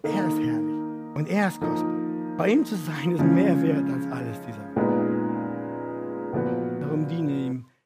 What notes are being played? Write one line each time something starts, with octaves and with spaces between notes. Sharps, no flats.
D#3 A#3 D#4
F3 A#3 D#4
C#3 F3 G#3 C#4
A#2 G#3 B3 D#4
A#2 F3 B3 F#4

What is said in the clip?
Er ist herrlich. Und er ist kostbar. Bei ihm zu sein ist mehr wert als alles dieser Welt. Darum diene ihm